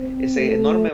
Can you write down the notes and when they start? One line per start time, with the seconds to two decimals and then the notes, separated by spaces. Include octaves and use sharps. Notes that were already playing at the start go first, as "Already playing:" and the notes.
Already playing: C4
0.37 A3